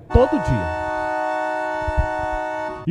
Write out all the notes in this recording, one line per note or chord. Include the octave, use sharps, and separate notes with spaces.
D#4 F#4 F#5 A5